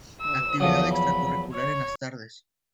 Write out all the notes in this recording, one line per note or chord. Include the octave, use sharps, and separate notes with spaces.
E6
E2 F3 F#3 D#6
B5
C#5